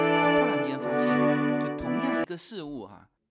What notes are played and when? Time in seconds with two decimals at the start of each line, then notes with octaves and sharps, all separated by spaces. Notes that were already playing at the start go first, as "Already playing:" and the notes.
Already playing: E3 D4 A4 D5
0.80 D3 B3 D4 F#4 D5
1.81 E3 B3 E4 D5